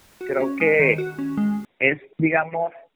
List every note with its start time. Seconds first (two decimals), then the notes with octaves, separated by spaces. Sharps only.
0.21 F#4
0.40 C#4
0.60 G#3
0.79 D#3
0.98 F#4
1.19 C#4
1.37 G#3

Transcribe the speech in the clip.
creo que es, digamos,